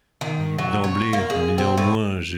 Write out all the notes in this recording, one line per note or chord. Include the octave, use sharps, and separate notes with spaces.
D#3
F#3
C#5
A#3
G#4
C4
A2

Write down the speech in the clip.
D'emblée, mais néanmoins,